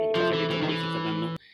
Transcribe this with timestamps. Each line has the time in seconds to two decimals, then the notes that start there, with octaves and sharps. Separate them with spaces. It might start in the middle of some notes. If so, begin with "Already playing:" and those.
Already playing: A3
0.15 C3 F3
0.33 E3
0.50 E3 C#4
0.62 D#3
0.68 E3